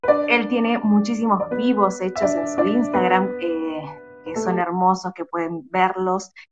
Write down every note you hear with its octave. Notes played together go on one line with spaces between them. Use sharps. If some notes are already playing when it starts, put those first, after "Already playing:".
B4
D4 D5
D5
B3 B4
E5
D4 D5
D4 D5
B3 B4
B4
A3 A4
G4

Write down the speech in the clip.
Él tiene muchísimos vivos hechos en su Instagram, eh, que son hermosos, que pueden verlos